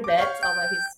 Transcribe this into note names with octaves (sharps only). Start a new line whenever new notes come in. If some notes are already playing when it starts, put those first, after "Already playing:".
D6 G6
C#5 F5 C#6
G5 G6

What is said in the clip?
bit, although he's